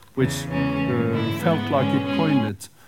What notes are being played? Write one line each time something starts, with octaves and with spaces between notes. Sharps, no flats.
E2 C#3 E3
E2 C#3 E3 G#3 C#4
G#2 E3 A3
D3 A3 E4
G#2 E3 G#3 B3
D3 G#3 C#4
B2 G#3 C#4 G#4